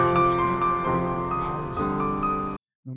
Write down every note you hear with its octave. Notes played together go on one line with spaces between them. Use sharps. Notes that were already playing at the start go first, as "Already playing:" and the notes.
Already playing: F2 C3 F3 C4 D6
D6
C6
D6
F2 C3 F3 C4 C6
D#6
F2 D3 G3 D#6
D6
D#6